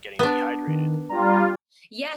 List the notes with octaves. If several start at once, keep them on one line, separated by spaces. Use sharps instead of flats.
B3 D4
D#3
G3 F4 A#5